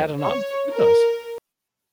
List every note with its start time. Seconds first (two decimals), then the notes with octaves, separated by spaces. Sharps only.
0.19 C#5
0.71 A#4